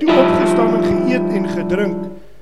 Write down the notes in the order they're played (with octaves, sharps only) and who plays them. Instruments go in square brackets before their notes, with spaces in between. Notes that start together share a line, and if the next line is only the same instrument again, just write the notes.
[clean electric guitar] D#3 F3 G3 D4 E4 F4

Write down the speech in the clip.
toe opgestaan en geëet en gedrink